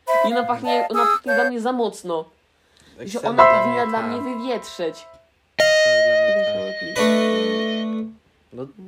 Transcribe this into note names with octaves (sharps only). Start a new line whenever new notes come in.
C5 E5 B5
F5
D5 D#5 F5 A5
G#4 D#6 E6
C#5 F5 A5 G6
C5 E5 B5 C6 E6
D#5 F5
A3 D4 B4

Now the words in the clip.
I ona pachnie, ona pachnie dla mnie za mocno. Tak że ona dla powinna dla ta. mnie wywietrzeć. Tak samo dla Ty mnie weź ta. ją lepiej. Nie, No